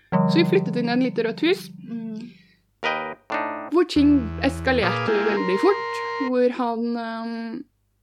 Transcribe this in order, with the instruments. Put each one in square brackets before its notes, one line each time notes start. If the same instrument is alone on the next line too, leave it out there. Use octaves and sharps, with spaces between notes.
[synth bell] D3 F3 G3
[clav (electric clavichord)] D#2 A#4 B4 D#5 G5
A2 D4 D#4
[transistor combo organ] E2
A#2 G#4 B4 F5 D6 D#6
G#3 A#3 E4 F4 G4 G#4
A#4 C6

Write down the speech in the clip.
Så vi flyttet inn i et lite rødt hus, Mm. hvor ting eskalerte veldig fort. Hvor han um,